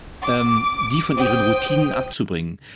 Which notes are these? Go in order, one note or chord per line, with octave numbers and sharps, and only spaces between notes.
D6
C5 G5 D#6